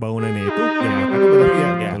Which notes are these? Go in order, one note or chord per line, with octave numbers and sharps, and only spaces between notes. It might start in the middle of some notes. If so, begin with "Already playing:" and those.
G#4
D#4
C4
G3
F3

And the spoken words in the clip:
bangunannya itu ya Ya. melekatnya Batavia gitu Ya.